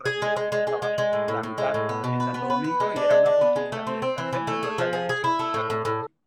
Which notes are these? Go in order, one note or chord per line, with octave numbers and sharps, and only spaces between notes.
G#4
G#3
G#3
G#3
G#3
G#3
G#3
A2
A2
A2
G#3
A2
B3
B2
B4
B3
B4
B3
G#3
D4
G#3
D4
B3
G#3
A3
C4
C4
E3
E3
A3
G#4
F3
G#4
G#4
E4
A3
A2
A2
A2